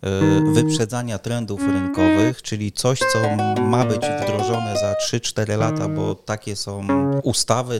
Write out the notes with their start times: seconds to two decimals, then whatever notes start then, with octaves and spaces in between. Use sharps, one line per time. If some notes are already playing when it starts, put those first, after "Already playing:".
0.21 D#3
1.58 C#4
1.97 D#4
3.01 C5
3.23 D3
3.39 F#4
3.56 B2
3.82 A#2
4.02 D3
4.22 G3
4.39 F#4
4.53 F4
4.75 D#5
5.60 D#3
6.89 C#3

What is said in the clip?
y, wyprzedzania trendów rynkowych, czyli coś, co ma być wdrożone za 3-4 lata, bo takie są ustawy,